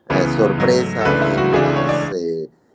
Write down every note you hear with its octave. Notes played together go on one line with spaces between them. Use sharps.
C#2 C#3 E3 B3
G#2 F#3 A3
A4
C#2 C#3 E3 A3 D4 B4
E4
F#4
C#2 C#3 E3 A3 D4 G#4
C#5
D5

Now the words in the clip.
sorpresa en las